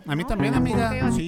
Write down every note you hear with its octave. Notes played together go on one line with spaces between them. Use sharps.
C#3
F#1 B2 E3
D#1 E2 B2 G3
G1
F#1 C3 F#3 A#3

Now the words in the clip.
A mí ¿no? también, El amiga, apogeo, A ti sí.